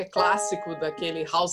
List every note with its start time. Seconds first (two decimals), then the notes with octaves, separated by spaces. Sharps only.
0.16 G#4 D#5